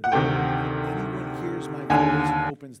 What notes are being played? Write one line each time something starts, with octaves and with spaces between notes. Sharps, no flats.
F#5
D2 C3 D#3 G5
D#2 D3 G#5